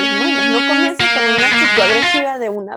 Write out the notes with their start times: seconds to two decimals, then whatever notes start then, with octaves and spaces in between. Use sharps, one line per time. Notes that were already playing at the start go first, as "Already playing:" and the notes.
Already playing: C#4
1.00 A#3
1.39 G#3
1.51 A#3
1.64 G#3
1.77 A#3
1.89 C#4
2.02 F4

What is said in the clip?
dijimos antes, no comienza con una actitud agresiva de una